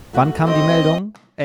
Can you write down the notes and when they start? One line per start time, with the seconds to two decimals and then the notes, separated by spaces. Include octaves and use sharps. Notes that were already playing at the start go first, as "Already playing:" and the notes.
0.13 A3 F#4
0.47 C4 D#5 D6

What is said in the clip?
Wann kam die Meldung?